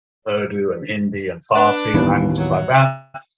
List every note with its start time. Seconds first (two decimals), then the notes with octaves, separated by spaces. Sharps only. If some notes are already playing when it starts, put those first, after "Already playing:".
1.56 D4 B4
1.94 D#2 A2 D#3 E3 G3 B3
2.38 F#3